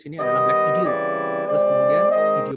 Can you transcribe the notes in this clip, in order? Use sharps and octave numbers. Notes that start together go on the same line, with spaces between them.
D#3 G3 B3 D#5
C#3 E3 G3 C4 D5
B2 G#3 C4 D5
D#3 G#3 C4 D#5